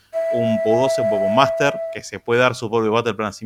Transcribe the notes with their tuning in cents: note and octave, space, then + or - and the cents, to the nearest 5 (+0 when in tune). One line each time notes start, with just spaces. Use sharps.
E5 +0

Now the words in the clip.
un POW 12 Weapon Master, que se puede dar su propio Battle Plan a sí